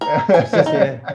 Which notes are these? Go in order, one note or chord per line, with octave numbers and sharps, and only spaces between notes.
A#4
G#5
D#4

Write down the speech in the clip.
Přesně.